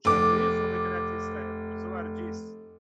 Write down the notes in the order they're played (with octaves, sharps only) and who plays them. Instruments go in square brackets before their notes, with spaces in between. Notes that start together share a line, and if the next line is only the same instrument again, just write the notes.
[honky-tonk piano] F1 D6